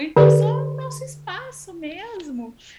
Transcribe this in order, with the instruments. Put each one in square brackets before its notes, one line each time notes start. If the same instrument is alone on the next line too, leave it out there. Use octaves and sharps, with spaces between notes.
[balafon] D3 G4 A4 B4 D5